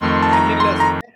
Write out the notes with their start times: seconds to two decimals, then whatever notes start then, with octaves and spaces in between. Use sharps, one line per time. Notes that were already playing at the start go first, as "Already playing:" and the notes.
Already playing: F2 D#3 A3 C6
0.22 A5
0.33 A#5
0.60 C6
0.80 A#5